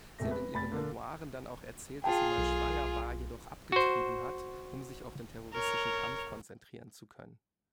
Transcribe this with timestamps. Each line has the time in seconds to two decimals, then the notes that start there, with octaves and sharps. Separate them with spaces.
0.19 E1 C3 A3 A#6
0.31 B4
0.54 F1 B5 A6
0.72 D3 A#3 D4
2.04 F4 G#4 G5 A5
2.38 B1
3.72 F#4 C5
5.53 A#4 C#5